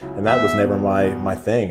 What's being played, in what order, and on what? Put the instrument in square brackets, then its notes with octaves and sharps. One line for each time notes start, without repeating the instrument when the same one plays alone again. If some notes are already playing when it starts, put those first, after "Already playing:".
Already playing: [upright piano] C#2 C#3 F#3 E4
[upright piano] E2 B2 B3 [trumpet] E5
[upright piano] E2 B2 B3
E2 B2 B3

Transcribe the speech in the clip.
and that was never my my thing.